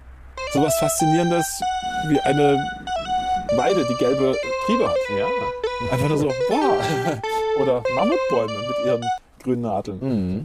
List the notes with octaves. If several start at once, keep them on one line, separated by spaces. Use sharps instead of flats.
C5
D5
F#5
E5
G5
F#5
G5
F#5
F#5
E5
F#5
D5
F#5
D5
D5
D5
C5
D5
C5
B4
A4
B4
C5
B4
A4
G4
A4
C5
D5
C5
D5
F#5